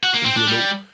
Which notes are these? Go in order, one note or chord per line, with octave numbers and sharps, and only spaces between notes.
F#4
A#3
C4
D4
G3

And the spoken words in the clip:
en dialog.